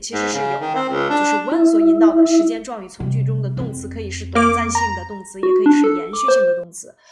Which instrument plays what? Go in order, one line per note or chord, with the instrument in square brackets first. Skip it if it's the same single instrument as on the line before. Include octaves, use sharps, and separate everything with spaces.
[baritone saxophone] G#2
C#3
D#3
C4
C#2
D4
[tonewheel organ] E4
[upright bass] C3 G3
F2 C4
[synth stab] A#3 D6
A#5
[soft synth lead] F#4
D4
A4
D6
C5